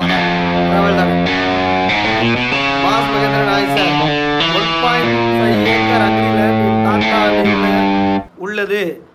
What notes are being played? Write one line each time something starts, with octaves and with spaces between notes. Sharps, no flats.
F2
F#2
F2
F#2
G#2
A2
A#2
B2
C#3
D3
D#3
D3
E3
A#2
G#2
A2
G#2
A2
G#2
G#2
G2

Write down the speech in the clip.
வரேன். ட்ராவல் தானே. Mass Mahendran hi sir. One point five acre agri land என் தாத்தா நேமில் உள்ளது.